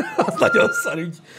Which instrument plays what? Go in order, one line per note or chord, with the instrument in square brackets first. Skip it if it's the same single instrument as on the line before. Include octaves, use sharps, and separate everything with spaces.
[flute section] C5
F5
E5
D#6
F6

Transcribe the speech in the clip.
az nagyon szarügy.